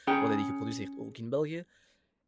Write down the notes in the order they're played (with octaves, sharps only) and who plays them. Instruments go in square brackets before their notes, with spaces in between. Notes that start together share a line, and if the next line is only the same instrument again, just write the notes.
[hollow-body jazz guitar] C#4 G#4 G5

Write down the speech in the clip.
Worden die geproduceerd ook in België.